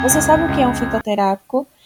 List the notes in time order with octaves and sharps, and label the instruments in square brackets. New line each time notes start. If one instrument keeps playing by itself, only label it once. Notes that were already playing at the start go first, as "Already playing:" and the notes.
Already playing: [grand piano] F2 [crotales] G#6
[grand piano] C#2
C#2